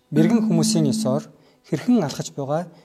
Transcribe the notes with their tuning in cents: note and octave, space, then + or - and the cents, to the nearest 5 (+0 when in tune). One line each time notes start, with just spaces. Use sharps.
A3 -10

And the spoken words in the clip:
Мэрэгэн хүмүүсийн ёсоор хэрхэн алхаж байгаа